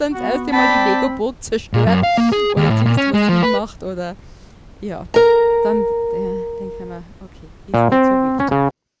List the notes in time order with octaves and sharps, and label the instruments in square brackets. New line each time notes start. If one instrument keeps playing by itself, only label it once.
[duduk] B3 [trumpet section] F#4
[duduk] C4 [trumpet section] D5 G5 A5 [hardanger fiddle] B5
[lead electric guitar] A#2
F#2
F5
A#3
G#4
D#2
A2
A#2
C#4
G#3
F3
B4
[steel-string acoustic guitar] A#4 A#5
[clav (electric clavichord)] A#2
C4
C#4
C#3